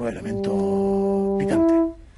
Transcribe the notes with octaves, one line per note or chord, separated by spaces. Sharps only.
G3
E4